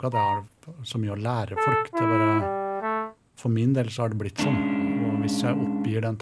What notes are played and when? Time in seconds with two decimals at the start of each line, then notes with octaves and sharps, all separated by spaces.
0.14 A#5
1.56 A4
1.95 E4
2.40 G3
2.81 A3
4.39 G#3 C#4 D4